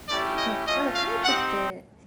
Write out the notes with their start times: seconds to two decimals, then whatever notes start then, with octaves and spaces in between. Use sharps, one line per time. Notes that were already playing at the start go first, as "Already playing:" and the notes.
0.09 A3 C#4 E4 G4 D5
0.38 D#5
0.67 A3 C#4 F4 D#5
0.95 F5
1.24 C4 D#4 G4 F#5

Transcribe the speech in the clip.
そうまだ帰ってきて